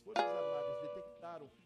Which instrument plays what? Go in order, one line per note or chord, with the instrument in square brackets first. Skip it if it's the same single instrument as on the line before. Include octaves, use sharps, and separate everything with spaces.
[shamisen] F4 G#4 [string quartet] B4 D5